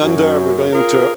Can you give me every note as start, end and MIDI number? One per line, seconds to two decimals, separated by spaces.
0.02 0.66 42
0.73 1.12 65
0.73 1.12 68
0.73 1.12 70